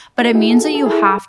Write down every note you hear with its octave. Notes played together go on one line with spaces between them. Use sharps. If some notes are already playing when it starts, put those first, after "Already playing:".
D#4 F#4
E4 G#4
F#4 A4
G#4
A4
E4 G#4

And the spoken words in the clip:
but it means that you have